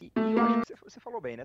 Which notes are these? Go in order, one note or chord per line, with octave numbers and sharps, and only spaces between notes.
A3
A#3